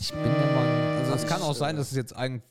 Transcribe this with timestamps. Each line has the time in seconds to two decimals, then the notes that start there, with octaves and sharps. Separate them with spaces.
0.12 D#3 D5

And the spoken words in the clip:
Ich bin der Meinung, also es kann ich, auch sein, äh, dass es jetzt eig